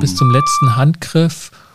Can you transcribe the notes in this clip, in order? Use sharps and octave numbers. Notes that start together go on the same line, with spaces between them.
D6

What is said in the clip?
bis zum letzten Handgriff